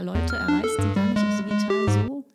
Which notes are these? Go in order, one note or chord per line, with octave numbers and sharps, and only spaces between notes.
E2
F6
D4
A4
G2
G3
G#3
G#3
G4
G#2